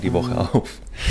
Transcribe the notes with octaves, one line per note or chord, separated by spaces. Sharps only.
B2